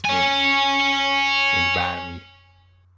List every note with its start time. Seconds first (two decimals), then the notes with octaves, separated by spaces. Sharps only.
0.05 C#5 G#5